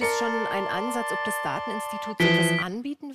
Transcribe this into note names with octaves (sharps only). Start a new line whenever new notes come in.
A#4 D5 A5 C6 C#7
E3 F3 B6 D7 G7